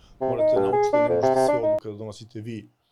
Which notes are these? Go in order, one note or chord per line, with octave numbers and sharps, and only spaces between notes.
C3
D#4
G2
G#4
D4
F2
C3
C3
D4
D#4